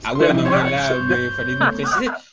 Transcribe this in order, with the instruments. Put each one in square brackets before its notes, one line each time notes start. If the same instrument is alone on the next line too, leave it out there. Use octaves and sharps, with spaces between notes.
[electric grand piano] E5 C6
[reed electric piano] B2 F3 [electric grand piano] G3 D#4 [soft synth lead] E4
[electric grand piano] C5 C#5 G#6 [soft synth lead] C#7
[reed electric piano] G#2 [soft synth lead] G6
[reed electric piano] G2
A3 B3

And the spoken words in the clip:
Ah ouais, non mais là mais fallait nous préciser.